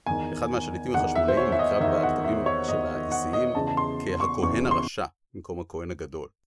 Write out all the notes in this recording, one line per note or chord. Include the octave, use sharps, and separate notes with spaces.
E2 D#3 G#5
E2 D#3 F#5
E5
C5
C#5
E5
D#5
E2 D#3 E5
F#5
E5
C#5
E2 D#3 D#5
F#5
D#5
E2 C#3 E3 A5
A5
C6
C#6
E2 C#3 E3 C#6
C6